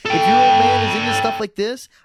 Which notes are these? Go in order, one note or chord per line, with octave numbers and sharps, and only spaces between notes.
A4 G5